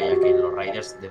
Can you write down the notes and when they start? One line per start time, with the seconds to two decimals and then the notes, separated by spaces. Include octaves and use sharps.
0.01 G4
0.12 F#4
0.23 D#5